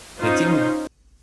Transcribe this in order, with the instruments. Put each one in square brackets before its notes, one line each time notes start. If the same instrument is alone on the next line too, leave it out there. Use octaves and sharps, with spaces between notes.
[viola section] C#4 D#4 F4 C5